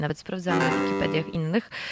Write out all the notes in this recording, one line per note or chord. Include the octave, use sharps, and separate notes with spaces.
F#2
C3
G2